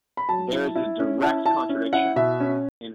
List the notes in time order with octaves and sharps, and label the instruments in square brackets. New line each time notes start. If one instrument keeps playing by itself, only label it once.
[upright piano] B5
F#3 A5
E4
E4
C#4
E4 A5
E4 A5
C#4
E4 F#5
B2 E5
C#4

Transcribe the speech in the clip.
there is a direct contradiction in